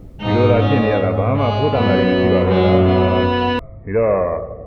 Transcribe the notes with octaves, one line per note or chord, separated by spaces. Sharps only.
G#2 D#4
C#4
G#3
F#2 B3
G#3
B3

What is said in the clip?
ဒီလိုသာဖြစ်နေရတာဘာမှဖို့တန်တာတွေမရှိပါပဲလားဒီတော့